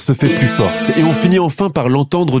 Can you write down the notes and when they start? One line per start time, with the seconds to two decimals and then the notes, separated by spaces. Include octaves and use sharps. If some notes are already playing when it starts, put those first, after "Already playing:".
0.19 F3
0.25 E3 A3
0.71 A#3
1.06 A#3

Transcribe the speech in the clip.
se fait plus forte et on finit enfin par l'entendre